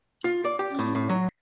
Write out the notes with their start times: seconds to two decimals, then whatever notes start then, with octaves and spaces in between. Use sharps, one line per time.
0.24 F4
0.45 D5
0.59 G4
0.79 A2
0.95 A2
1.10 F#3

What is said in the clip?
Uhum.